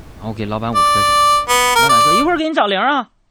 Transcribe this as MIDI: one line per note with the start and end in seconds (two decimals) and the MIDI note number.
0.75 1.39 74
1.49 1.72 59
1.76 1.86 70
1.89 2.19 74